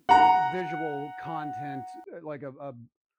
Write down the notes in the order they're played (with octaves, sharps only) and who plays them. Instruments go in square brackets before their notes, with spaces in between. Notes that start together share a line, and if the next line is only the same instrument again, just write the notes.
[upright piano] F#5 A#5